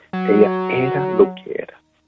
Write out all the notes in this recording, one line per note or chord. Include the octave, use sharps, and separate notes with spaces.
F#3